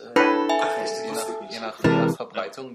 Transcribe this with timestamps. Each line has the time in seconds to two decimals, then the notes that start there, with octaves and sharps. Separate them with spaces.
0.16 D4 E4 A4 B4 C#5 B5
0.49 E5 G#5
1.84 C3 E3 G#3 A#4 A5